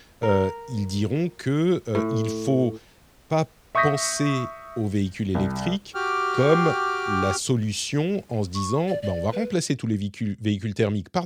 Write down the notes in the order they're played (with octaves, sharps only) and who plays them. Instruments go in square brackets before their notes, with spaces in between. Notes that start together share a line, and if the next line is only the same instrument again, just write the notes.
[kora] A#4
A2
[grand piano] E5 C#6 D#6 G6 A#6 B6
C2
[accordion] F#4 G4 G5 D6 F6
[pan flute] C#6
D5
D5
B4